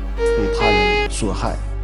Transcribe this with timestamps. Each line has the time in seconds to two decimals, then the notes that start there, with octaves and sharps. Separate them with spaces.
0.18 A#4
0.60 G#4